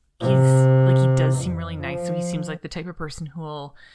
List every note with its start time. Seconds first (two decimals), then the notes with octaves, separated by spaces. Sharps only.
0.21 C3
1.38 F2
1.81 F3